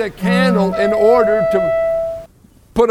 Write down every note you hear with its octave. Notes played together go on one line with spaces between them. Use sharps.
F#3
E5